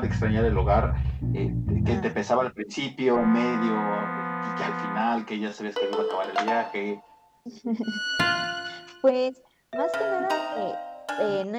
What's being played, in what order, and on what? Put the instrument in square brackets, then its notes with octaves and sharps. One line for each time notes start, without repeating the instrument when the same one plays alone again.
[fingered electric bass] A#1 G2
D#1 C2
A#1 B2 F3 D4
D#2 G#2 B2 E3
[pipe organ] F3 B3
[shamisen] B4
A4
F3
F3
F5
A5
[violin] F#6
[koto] F4
[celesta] B4 E5
[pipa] C#3 [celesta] E5 F6
[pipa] C4 D#4 A#5
[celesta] D5 F5
[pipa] D4 G#5 [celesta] F6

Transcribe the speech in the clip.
de extrañar el hogar, eh, que te ah. pesaba al principio, medio, y que al final, que ya sabías que iba a acabar el viaje. Pues más que nada, eh, eh, no